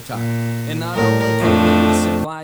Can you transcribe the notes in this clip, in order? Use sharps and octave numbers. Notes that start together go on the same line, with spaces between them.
A#2
A2 A#4
F2 F3 A3 D4